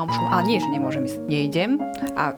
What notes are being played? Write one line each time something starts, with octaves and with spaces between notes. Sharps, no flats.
A#2 B5
A#5
A#3 B5
A#5
D#3 G#5
A#5
G#2 F5
D#5
D#3 C#5
A#3
G#3
G#3
C#4 F5
C#4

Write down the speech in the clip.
omšu. Ale nie, že nemôžem ísť, nejdem. A